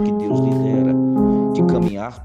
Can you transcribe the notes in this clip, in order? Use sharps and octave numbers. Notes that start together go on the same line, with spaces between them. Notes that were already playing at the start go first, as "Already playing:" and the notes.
Already playing: G#3
C3
C4
G#3
F3